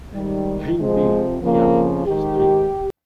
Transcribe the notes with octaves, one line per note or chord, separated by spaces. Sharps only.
G#2 D#3 G3
F2 C3 F3 G#3
F2 C#3 F3 A#3
G#2 D#3 G4